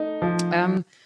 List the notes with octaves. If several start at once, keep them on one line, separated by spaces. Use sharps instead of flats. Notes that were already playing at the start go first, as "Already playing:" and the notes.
Already playing: A3 D#4
F3